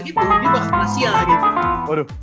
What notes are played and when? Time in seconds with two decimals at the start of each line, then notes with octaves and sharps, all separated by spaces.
0.16 F2 C3 G#3 A4
0.30 G#4
0.44 G#2 E3 A3 E4
0.72 G#2 F3 B3 F4
1.00 E2 C3 F3
1.14 A4
1.28 F2 D3 A3 D4 B4
1.43 G#4
1.56 F2 E3 B3 F4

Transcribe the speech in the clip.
gitu dia bakal kena sial gitu Waduh,